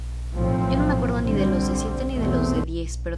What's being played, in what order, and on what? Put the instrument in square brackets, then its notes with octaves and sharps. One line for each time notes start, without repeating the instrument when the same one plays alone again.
[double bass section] B1 A2 F3 C4
D2 D3 G3 C4
E2 B2 A3 C4